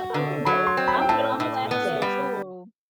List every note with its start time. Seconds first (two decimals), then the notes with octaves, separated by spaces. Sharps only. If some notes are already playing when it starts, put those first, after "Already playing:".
Already playing: F#4
0.14 D3
0.45 F#3 B5
0.67 C6
0.77 C4
0.88 B5
1.02 G5
1.09 A2 A5
1.40 A2
1.71 B3
2.02 G3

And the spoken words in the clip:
I'm, I'm not. And, and, I'm, I'm that's when I laughing say at something. Guru.